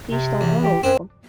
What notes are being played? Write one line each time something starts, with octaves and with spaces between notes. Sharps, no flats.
C3
E2
G4
F#2 C4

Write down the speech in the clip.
que estão conosco.